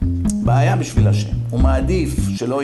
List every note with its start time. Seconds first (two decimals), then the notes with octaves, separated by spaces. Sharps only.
0.02 F2
0.25 G#3
0.45 B2
0.97 G#2
1.32 A#2
1.60 D2
1.81 C2
2.18 G2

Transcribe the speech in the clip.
בעיה בשביל השם. הוא מעדיף שלא